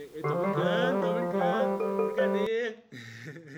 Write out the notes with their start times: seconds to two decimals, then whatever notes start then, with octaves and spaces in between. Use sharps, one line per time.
0.24 D3 G4
0.34 F3
0.43 G3 G4
0.54 D3
0.63 F3 D5
0.83 A4
0.93 G3
1.02 F3 F4
1.22 F4
1.33 G3
1.40 F3 G5
1.53 A3
1.60 G3 C5
1.80 G3 A4
1.99 A4
2.18 G3 C5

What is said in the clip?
Eu tô brincando, tô brincando. É brincadeira.